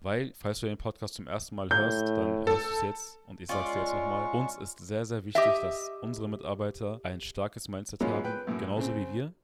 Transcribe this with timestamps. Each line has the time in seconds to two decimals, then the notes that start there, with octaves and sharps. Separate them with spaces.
1.71 A2 G6
2.47 A4
3.49 G#3 C#4 F4 D5 C#6
5.35 G4 D#5 E5
8.00 F#2 G#3 A#3 B3 C#4 F4
8.24 B4 G5
8.47 F#2 A2
8.77 C#3 C4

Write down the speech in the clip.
Weil, falls du den Podcast zum ersten Mal hörst, dann hörst du es jetzt und ich sage es dir jetzt nochmal. Uns ist sehr, sehr wichtig, dass unsere Mitarbeiter ein starkes Mindset haben, genauso wie wir,